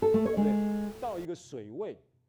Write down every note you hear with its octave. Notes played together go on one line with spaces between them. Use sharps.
A4
A3
C#5
G#3